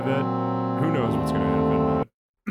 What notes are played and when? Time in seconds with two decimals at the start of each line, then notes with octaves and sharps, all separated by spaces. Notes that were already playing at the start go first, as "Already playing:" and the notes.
Already playing: A#2 F#3 C4
0.97 D#2 D3 A3 C4